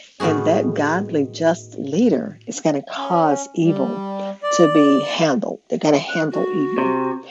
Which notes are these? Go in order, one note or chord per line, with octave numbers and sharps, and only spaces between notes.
A2 D#3 B3 F#4 G#4
C#4
G3
D5
F#6
F#4
C3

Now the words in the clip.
and that godly, just leader is going to cause evil to be handled. They're going to handle evil.